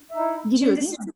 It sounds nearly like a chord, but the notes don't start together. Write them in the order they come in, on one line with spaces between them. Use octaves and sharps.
E5 D#4 E4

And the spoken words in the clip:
Giriyor, Şimdi siz